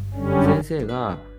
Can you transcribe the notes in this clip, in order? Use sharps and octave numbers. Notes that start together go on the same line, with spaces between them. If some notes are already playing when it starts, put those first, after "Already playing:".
F#2 D3 G3 C#4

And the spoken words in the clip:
先生が